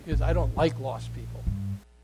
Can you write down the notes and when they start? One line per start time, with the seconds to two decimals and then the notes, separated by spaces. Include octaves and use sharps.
0.12 A1
0.57 A#1
1.47 G2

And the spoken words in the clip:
is I don't like lost people.